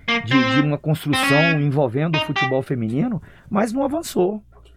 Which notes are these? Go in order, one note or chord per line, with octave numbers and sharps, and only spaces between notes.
A#3
C4
C4
C#4
D#4
G4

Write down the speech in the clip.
De, de uma construção envolvendo o futebol feminino, mas não avançou